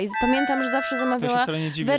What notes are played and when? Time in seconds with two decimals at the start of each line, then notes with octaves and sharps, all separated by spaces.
0.09 B5
0.13 A5 G6 B6
0.35 F#5 F#6 A6
0.57 E5 G6
0.74 G6
0.90 G6
0.99 D6